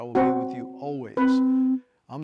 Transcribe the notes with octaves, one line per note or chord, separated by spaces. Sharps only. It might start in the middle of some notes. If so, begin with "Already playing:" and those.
C4 F#4
C4 B4